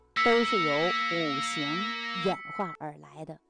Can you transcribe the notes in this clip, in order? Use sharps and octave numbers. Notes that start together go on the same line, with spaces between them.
A#3 A#4 E6 B6 C#7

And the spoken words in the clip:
都是由五行演化而来的。